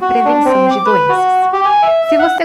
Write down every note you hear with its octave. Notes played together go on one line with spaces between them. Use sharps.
F#4
D4
C4
D6
B4
F#4
G4
G#5
E5
E5
F#5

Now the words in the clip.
a prevenção de doenças. Se você